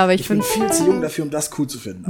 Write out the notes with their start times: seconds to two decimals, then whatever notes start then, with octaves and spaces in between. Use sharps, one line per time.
0.39 B4
0.50 A4
0.60 G4
0.70 E4
0.80 D4
0.90 B3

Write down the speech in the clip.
aber ich ich bin find- viel zu jung dafür, um das cool zu finden.